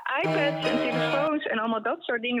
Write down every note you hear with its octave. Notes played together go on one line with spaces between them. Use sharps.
D#3
D#2 D#5
D#3 A#3 B3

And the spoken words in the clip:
iPads en telefoons en allemaal dat soort dingen.